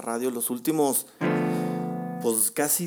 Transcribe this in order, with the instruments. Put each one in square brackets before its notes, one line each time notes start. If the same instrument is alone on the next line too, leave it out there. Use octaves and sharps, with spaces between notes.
[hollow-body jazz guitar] D3 F3 A3 B3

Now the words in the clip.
radio los últimos, pues casi